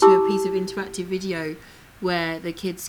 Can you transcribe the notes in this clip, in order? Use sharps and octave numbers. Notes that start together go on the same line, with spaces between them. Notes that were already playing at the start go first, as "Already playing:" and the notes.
E4 G4 A5 D6 E6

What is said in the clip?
to a piece of interactive video where the kids